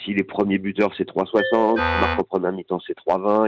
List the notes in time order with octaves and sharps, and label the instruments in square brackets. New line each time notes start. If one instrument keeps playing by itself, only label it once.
[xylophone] C5 A6 G7
[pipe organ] E2 B4 [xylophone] A5 D#6 G6